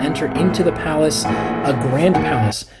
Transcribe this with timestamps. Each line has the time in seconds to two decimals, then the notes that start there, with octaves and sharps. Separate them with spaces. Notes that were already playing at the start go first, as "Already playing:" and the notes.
Already playing: C#2 C3 E3 E5 F#5
0.35 B1 A2 E3
1.24 A#1 A2 E3 F#5 G#5
2.14 D#2 D#3 F#5 G#5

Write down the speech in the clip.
enter into the palace, a grand palace